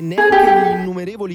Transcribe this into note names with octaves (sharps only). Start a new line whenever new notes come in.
G#4
G4
G4